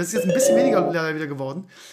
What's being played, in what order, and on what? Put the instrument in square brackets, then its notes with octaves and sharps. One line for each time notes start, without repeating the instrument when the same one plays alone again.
[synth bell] B4
C5
[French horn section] D3 F3 G#3 C#4 F4 [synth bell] C#5